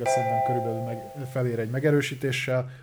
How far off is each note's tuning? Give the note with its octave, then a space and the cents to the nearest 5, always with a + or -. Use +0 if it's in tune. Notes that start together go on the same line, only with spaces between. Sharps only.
C5 +0 E5 -10 G5 +10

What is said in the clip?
azt szerintem körülbelül meg, felér egy megerősítéssel.